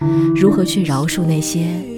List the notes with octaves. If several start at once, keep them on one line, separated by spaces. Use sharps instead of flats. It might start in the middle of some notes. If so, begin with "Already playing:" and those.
D3 E3
D4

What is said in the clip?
如何去饶恕那些